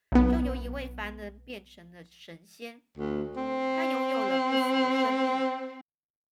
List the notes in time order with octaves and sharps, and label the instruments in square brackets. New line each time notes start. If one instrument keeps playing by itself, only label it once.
[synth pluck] B1 B3
[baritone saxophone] D2
C4